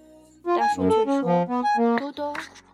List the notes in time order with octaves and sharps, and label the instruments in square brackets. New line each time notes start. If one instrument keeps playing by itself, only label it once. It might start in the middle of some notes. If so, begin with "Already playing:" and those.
[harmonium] F4
G#5
F#2
A4
C#4
F3
B3
G#5
A#3